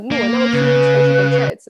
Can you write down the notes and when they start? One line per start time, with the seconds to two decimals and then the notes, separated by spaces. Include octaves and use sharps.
0.11 A#3
0.53 C#3 B4